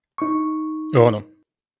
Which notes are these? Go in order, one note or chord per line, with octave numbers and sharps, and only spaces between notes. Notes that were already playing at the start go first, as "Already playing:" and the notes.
D#4 C#6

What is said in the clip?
Jo, no.